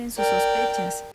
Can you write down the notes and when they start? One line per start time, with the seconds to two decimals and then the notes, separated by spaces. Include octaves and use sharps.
0.17 A#4 D5 G5